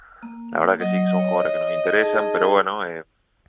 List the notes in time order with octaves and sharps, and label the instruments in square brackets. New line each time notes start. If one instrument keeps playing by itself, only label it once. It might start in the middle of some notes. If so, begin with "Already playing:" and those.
[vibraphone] A#3
[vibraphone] F#3 [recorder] D#5
[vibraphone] C#5
D#4 G#4 A5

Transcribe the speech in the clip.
La verdad que sí, que son jugadores que nos interesan, pero bueno,